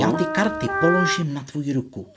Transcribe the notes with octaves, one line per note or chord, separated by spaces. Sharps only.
D#4
G4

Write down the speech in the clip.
Já ty karty položím na tvoji ruku.